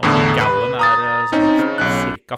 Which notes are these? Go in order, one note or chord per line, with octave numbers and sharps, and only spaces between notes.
E2 A2 D3
B4
A#5 D#6 A6
C4 C#4 D#4
C#3
B1 C#4 F#6